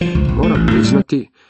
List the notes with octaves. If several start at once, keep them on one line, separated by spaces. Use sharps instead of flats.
F3
C#2
A#1
A3
A1
A2
G3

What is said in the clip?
Moram priznati